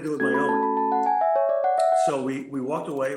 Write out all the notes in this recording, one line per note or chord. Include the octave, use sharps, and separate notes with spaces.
A3 C#4 F#4 A4 G#6
B5
A5
B5
A5
F#5
G#5
E5
C#5
D5
F#5
E5
F#5